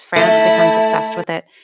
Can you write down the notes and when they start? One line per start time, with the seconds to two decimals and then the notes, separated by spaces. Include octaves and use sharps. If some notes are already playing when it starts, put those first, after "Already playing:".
0.16 A3 E4